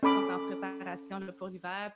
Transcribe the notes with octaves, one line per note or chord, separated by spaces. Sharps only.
C#4 A4 B5 D6